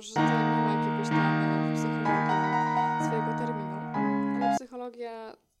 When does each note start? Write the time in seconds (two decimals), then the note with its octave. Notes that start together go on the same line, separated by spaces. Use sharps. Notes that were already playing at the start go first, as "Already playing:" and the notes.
0.16 D#3 A#3 D#4 F#5 A#5
1.11 D#3 A#3 D#4
2.05 D#3 A#3 D#4 G#5 B5
2.29 F#5 A#5
2.44 B5
2.53 F#5 A#5
2.67 B5
2.76 F#5 A#5
3.00 D#3 A#3 D#4
3.94 C#3 G#3 C#4 G#5 B5
4.41 F5 G#5